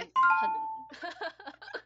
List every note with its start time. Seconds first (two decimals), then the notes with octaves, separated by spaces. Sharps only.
0.16 C6
0.23 F6
0.30 A5